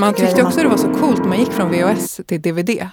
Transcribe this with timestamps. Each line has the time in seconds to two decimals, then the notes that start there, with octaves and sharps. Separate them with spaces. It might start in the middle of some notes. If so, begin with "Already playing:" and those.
0.03 C5
0.13 A#4
0.23 G4
0.33 G1 C4 F4
0.49 F2
0.64 C3 A#3 D#4
0.79 D#3
0.95 G1
1.10 F2
1.25 C3
1.40 D#3
1.55 C2
1.71 C3
1.86 F3